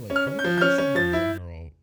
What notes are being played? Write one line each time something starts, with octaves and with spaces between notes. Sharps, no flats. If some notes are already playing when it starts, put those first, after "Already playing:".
C#4
F6
C#4
G6
F3
G6
C#4 F6
C#4
F3 A6
E4